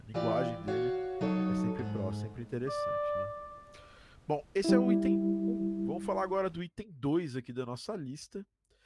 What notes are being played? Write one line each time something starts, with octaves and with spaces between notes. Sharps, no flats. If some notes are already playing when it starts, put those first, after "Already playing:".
E3 F4 G4 D5
F#4 C#5 F5
F#3 D#4 A4 C#5
G#2
D5
G3 E4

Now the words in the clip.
A linguagem dele é sempre próximo, sempre interessante, né? Bom, esse é o item 1. Vamos falar agora do item 2 aqui da nossa lista,